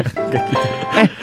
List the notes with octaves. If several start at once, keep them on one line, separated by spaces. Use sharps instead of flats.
A2 G3 E5
G5
C5 C6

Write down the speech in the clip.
Eh